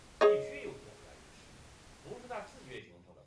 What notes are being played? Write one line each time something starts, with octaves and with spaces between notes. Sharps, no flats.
G#4 C#5 D#5